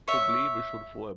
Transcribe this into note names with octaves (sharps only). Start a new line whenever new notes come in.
C#5 E5